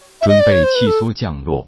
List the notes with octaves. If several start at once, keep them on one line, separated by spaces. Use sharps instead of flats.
E5
D#5
D5
C#5
C5
B4
A4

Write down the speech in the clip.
准备弃梭降落。